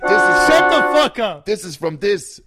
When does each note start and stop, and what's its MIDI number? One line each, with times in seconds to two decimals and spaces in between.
0.03 1.02 60
0.03 1.02 62
0.03 1.02 65
0.03 1.02 66
0.03 1.02 78